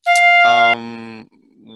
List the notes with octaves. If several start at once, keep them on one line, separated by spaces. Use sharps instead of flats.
F5